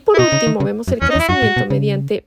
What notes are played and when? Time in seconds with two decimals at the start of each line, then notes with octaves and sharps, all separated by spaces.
0.14 E4
0.18 B2 D#4
0.32 C#3
0.47 D#3
0.60 C#3
0.88 F#2
1.01 E2 C#4
1.10 D#4
1.15 E2
1.19 E4
1.29 F#2 F#4
1.42 A2
1.57 B2
1.70 C#3